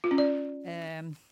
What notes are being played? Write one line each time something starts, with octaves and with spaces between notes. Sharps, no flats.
F4
C#4
D5